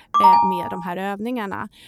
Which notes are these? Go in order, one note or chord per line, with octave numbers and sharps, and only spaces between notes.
D6
A#5
G#5